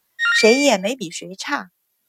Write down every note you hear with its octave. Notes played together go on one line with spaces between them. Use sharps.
A#6
F6
A#6
D7